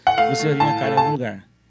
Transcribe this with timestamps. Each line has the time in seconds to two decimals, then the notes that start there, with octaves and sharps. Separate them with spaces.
0.07 F#5
0.17 A3 F5
0.39 A3
0.60 A2 A5
0.83 A3
0.97 A5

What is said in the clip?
você vai ver minha cara em algum lugar.